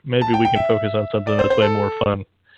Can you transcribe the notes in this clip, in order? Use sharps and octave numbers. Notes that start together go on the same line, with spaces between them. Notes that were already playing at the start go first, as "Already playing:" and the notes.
A5
G5
G5
E5
D5
C5
C5
A4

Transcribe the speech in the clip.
Maybe we can focus on something that's way more fun.